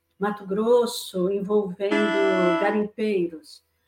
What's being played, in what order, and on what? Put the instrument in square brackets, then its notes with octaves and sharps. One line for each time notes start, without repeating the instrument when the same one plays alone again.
[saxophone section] D4 E4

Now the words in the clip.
Mato Grosso, envolvendo garimpeiros.